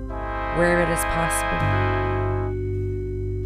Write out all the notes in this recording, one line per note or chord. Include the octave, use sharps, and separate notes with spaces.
A3 E4 C5 D#5 G#5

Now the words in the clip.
where it is possible.